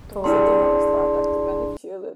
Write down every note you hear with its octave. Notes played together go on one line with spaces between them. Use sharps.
D4 E4 G#4 D5 A5 C6